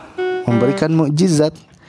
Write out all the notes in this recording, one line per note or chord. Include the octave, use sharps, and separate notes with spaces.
F#4
G3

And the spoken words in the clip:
memberikan mukjizat